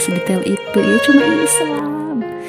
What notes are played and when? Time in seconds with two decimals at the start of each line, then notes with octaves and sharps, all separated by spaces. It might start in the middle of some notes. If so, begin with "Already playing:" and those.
Already playing: A#4
0.37 A#4
0.77 C#5
1.20 A#4